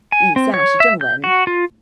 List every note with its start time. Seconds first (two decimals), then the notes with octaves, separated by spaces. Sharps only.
0.12 G#5
0.36 C4
0.54 C#5
0.80 E5
1.01 G6
1.24 F#4
1.47 F4